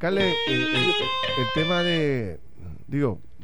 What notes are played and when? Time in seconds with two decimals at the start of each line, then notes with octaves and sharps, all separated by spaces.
0.20 A#4
0.47 D#4
0.75 G#4
1.02 C5
1.23 D5
1.29 C5
1.57 D5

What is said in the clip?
Eh, eh, el, tema de, digo,